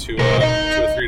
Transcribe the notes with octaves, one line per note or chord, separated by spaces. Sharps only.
B2 A#4
D#4 D#5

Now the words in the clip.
to a to a three